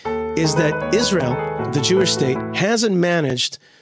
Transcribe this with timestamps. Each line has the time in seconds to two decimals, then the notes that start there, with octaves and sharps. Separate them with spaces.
0.05 D#2 A4
0.44 D#3 G#3 D#4
0.56 B4
0.72 B4
0.81 D#2 C#5
1.01 B4
1.20 D#3 G#3 D#4
1.31 A4
1.39 G#4
1.59 A2 F#4
1.77 A4
1.96 E3 A3 B4
2.17 F#4
2.35 A2 E4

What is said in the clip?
is that Israel, the Jewish state, hasn't managed